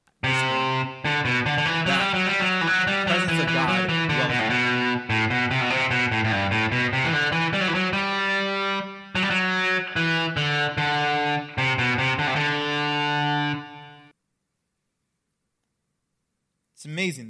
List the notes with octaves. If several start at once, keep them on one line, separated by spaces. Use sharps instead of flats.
C3
D3
B2
D3
D3
E3
F#3
G3
F#3
G3
F#3
E3
F#3
G3
F#3
E3
E3
F#3
E3
D3
B2
A2
B2
A2
B2
C3
B2
C3
B2
A2
A2
G2
A2
B2
C3
E3
D3
E3
G3
F#3
E3
F#3
G3
F#3
G3
F#3
E3
D3
D3
C3
B2
C3
D3
C3
D3